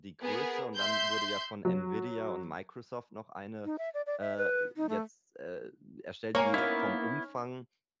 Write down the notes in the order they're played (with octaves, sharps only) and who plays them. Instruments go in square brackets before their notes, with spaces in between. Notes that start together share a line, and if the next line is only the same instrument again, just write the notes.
[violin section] B3 G#4 A#4
E5 C6 G6
[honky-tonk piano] F#3
[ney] D#4
E5
D5
D5
E5
B4
D#4
A3
[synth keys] A#3 [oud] C#5 [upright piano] G#5 A#5 C#6
[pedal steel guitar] B3 E4 [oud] C#4 D#4 [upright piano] F6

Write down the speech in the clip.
die größte. Und dann wurde ja von Nvidia und Microsoft noch eine äh, jetzt äh, erstellt, die vom Umfang